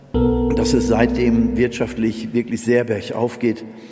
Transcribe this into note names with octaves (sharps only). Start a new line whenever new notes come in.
B1 B3 A4 A#4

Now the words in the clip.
dass es seitdem wirtschaftlich wirklich sehr bergauf geht.